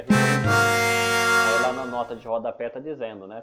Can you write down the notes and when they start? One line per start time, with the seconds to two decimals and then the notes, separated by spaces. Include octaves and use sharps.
0.10 C3 G#3 A3 B3 C4
0.44 G#2 F#3 A#3 F5